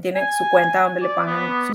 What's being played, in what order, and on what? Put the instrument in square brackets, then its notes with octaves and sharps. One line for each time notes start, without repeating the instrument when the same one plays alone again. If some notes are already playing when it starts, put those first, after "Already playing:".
[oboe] G#5
D5
B3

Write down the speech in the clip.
tiene su cuenta donde le pagan su